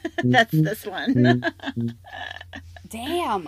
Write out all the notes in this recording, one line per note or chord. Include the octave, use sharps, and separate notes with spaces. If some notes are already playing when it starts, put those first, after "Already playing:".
B2
D#3
B2
A#2